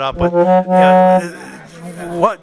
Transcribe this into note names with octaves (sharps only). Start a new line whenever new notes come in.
F3
F3
F#3
F#3